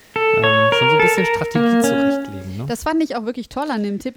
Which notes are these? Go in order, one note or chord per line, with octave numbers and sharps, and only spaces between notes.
A4
C#5
A#4
A4
A#4
A#3
C#4